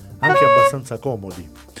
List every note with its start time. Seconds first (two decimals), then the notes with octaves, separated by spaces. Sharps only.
0.23 A#5
0.29 F#4
0.34 C#5